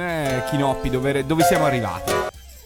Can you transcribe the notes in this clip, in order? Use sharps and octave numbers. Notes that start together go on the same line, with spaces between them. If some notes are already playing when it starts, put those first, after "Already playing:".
A3 C4
C5 F5 F#5
C#4
E3 G#3 F#4